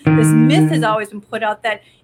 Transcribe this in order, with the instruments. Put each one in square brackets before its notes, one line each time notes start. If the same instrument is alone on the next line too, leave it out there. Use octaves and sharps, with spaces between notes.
[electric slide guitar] D#3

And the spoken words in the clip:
this myth has always been put out that